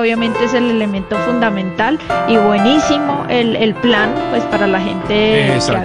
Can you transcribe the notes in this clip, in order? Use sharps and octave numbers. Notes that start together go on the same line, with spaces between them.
E2 B2 C5
B4
A4 C5
F2 E3 C5 E5
C2 C3 F3 D5 F5
D5 F5
E5 G5
E5
D5 F5
D2 C3 E3
C5
B4
A4
G4
C2 B2 D4 F4
F4
E4
D4
D4
E4
E2 C3 F3
D4 F4